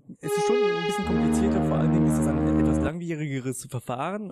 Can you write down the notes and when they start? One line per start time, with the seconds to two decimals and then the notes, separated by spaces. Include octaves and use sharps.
0.22 G#4
1.02 D#2